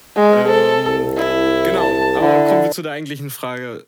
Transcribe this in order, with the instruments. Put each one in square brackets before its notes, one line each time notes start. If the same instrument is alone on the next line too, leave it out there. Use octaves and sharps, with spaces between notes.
[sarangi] G#3
[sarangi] A4 [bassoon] C5
[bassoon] C2
[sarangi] E4
A5
[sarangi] D3 [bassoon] E4